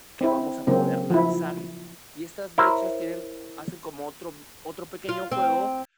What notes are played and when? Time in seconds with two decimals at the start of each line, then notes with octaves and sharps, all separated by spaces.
0.21 C4 E4
0.67 C#3 F#3 A#3 C4
1.10 F3 E4
2.58 E4 A#4 C5 C#5
5.09 F4
5.32 C4